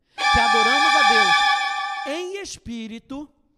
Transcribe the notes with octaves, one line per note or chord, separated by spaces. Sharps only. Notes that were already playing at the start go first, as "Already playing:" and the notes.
G5 G#5 D6 A6